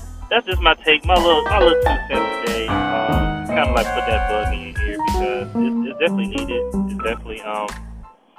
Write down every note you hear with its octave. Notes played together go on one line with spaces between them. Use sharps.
B5
A#4
G4
B4
A5
A3 C#4 E4 A#4 C5 E5 G5
C2 G2 F#5 G#5 D6
E2 G#2 D#3
A#2 C5 D#5 C#7
C#5 F#5 G5
G#6
D#4
A#5
F#4
G#2
A#3
D5
G3
C#4
B4
G3
E6